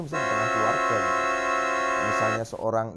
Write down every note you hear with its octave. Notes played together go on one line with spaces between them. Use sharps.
C#4 F4 F#4 C5 E5 E6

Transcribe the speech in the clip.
misalnya di tengah keluarga gitu. Kalau misalnya seorang